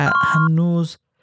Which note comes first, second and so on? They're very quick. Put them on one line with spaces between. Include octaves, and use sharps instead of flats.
F6 C6 C#6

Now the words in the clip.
هنوز